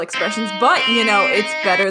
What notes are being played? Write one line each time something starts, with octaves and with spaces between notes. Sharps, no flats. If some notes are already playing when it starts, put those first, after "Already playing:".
C4
D#4
C4
D#4
E4